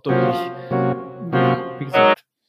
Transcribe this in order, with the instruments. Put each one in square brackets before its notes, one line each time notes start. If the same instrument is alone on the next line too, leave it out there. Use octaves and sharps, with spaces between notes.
[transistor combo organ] C3 F#3 A#3 C#4 F#4 [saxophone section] F3
[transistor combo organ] C3 F#3 A#3 C#4 F#4
[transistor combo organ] C3 F#3 A#3 C#4 F#4 [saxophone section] F3
[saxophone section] F#3 [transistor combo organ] G#3 D#4 A#4 D#5